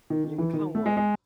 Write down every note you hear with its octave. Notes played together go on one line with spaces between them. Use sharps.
D#3
D#3
E3
D#3
A3
G#3
G#3